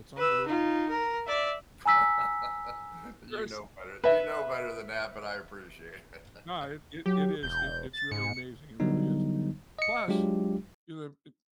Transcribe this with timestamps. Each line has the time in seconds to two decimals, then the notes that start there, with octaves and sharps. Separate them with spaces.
0.17 B4 E6
0.46 D#4 F4
0.90 A#4
1.26 D5 E5
1.85 G#5 A#5 E6 B6
4.04 B4 E5
7.06 F#3 G4
7.43 E1 G6
7.93 A6
8.11 G#2 C#7
8.80 D3 F#3 G3 B3 D#4
9.79 D#5 C#7
10.08 F#3 G#3 D4 F4 G4